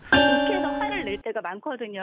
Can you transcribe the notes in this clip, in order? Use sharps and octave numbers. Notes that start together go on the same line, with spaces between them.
C#4 D4 G#5 A5 G6 F7